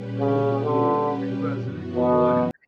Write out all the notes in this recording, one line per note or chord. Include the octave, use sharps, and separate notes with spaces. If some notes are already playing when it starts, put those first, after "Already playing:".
Already playing: A#2 G3 C#4 G4 B4
C#3
D3
F#2 E3 B3 F#4
B2